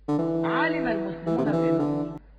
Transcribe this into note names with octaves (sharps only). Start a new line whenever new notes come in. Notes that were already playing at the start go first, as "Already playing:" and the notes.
D3
E3
E3
C3
D3
E3
D3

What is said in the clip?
علم المسلمون في مصر